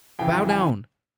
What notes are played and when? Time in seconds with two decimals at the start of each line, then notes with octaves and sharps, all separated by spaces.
0.19 F2 C#3 E3 G5
0.49 G#5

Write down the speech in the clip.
Bow down.